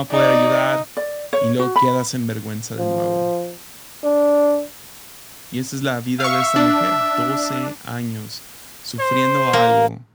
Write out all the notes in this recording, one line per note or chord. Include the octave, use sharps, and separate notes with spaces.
D#4 D5
D5
C#5
F#4
B5
F3
D4
E5 F5 C#6
D4
C5
A#3